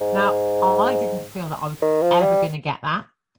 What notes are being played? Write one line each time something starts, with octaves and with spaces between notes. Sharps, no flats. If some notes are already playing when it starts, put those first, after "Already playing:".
G#2
D#3
F3
G3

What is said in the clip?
Now, I didn't feel that I was ever going to get that,